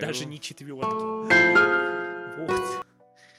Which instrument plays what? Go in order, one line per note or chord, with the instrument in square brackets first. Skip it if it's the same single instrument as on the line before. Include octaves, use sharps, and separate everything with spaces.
[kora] A3
[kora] F3 E4 [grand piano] G6 C7
[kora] G#4 [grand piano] F6
[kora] F#4 B4